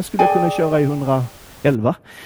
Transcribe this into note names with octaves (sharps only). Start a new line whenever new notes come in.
G#4 D5 G5 G#5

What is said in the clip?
skulle jag kunna köra i 111.